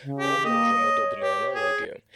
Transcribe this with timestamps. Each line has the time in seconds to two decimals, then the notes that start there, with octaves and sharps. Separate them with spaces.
0.03 C#3
0.19 G4
0.45 A#3 D#5
0.78 C#5
1.22 G4
1.54 G#4